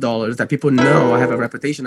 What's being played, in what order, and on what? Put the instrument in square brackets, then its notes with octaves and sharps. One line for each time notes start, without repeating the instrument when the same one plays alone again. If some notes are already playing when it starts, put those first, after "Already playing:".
[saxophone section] D#2 G3 [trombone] E3 [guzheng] E4 B4 [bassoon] A#4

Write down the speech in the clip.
dollars that people know I have a reputation